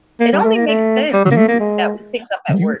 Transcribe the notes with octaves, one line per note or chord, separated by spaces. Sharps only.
A#3
G3
A3
A#3
A3
G3
F#3
A#3
A3
A#3
G#3